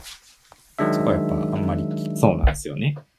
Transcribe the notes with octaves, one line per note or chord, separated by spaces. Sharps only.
D#3 F#3 G#3 D4 E5